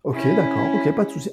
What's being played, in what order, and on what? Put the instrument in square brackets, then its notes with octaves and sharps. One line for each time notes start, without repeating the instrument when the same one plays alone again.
[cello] C#4 E4